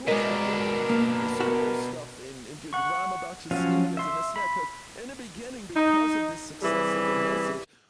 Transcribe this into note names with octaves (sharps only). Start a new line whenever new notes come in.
B2 G#3 D4 A#4 D#5
A#3
B3 F#4 E5
F#5 C#6
F3 F#3 C#4 F5
E5 C6
B5
D#4
C3 E3 G3 G#4